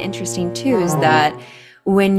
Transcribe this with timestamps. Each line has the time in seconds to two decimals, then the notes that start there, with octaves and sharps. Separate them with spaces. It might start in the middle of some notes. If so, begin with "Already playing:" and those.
Already playing: A#2
0.70 F#3
0.79 F3
0.87 D#3
0.95 C#3
1.03 B2